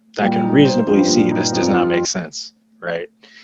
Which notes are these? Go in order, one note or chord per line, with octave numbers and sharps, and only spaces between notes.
A#2 G3
D#4
C5
G2 F3
A#2
D#4
F2 F3
F4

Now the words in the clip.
that can reasonably see this does not make sense right